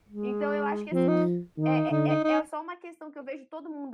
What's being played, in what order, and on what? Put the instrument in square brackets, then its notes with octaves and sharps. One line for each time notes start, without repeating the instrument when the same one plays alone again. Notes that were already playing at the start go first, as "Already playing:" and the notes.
[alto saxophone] G#3
[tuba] F3 [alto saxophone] C4
[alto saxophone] D#4
[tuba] D#3 [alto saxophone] D#4
[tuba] D3 [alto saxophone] D#4
[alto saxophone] D#4
D#4